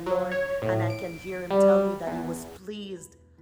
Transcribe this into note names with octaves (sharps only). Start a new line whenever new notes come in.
F#3
C#5
A2
D7
G3
E2